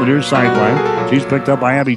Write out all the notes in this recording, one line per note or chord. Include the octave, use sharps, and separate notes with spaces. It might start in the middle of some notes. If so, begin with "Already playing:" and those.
Already playing: A#2 F#3 B4
B2 G3 F4
F#4
A#4
A4
G#4
A4
A#2 F#3